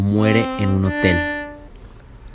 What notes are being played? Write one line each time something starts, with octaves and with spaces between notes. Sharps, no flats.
C4
D4